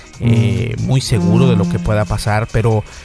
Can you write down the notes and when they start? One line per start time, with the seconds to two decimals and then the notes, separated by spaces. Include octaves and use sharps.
0.23 A#2
1.09 F3